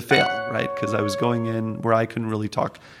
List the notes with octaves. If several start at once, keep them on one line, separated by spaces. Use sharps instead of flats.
C#5 F#5